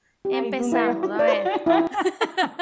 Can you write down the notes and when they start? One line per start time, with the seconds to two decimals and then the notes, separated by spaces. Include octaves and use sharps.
0.25 G4
0.72 E4
1.19 D5
1.66 E4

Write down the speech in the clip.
Empezamos, a ver.